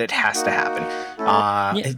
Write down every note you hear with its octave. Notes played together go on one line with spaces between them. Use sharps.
G5
A#3 D#4 F#4 F#5
G5
F#5
A3 C#4 E4 A4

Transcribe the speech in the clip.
it has to happen. Uh, Yeah.